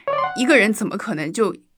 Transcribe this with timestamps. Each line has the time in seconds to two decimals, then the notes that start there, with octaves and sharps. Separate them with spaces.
0.08 C#5
0.13 D5
0.18 C6
0.24 F#5